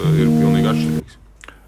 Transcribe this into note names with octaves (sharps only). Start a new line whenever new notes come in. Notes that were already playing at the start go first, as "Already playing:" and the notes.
D#3
A#3
D#3